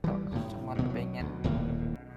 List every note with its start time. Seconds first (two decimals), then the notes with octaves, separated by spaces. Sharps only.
0.04 E3 G3
0.32 D2 A2
0.75 G2 B2
0.90 F#3
1.20 D2
1.44 D#1 A2 A#3